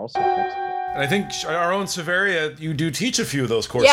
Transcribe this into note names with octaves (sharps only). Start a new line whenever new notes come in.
F#4 G5